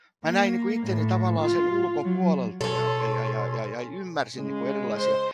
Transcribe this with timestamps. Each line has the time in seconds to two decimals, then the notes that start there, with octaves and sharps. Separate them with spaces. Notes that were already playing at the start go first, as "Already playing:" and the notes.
0.25 A#3
0.87 A2
1.41 F4
2.03 F#3
2.61 B2 C#4 A4 C#5 C6
4.35 C#3 G#3
4.94 C5 C6